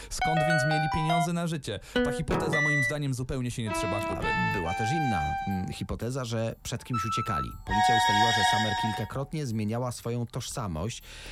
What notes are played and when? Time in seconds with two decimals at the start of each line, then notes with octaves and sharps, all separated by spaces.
0.22 F#5
0.37 D#5
0.50 F#6
0.71 G5
0.92 B5
1.10 F5
1.96 B3
2.31 G#2 E3 F#3
2.53 D5 B6
3.67 E4
4.21 A4
4.65 G5
6.93 E6
7.70 F#5 A#5 G#6 A#6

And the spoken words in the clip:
Skąd więc mieli pieniądze na życie? Ta hipoteza moim zdaniem zupełnie się nie trzeba kupy. Była też inna mm, hipoteza, że przed kimś uciekali. Policja ustaliła, że Summer kilkakrotnie zmieniała swoją tożsamość.